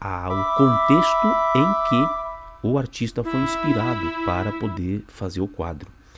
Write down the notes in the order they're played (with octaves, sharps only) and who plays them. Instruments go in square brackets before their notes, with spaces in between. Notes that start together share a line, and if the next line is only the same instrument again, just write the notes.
[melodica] E5 B5 D6
[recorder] E4